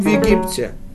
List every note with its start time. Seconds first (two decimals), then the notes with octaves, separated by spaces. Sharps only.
0.06 D#3
0.14 C#4
0.22 A3
0.30 F#3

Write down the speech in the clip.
в Египте,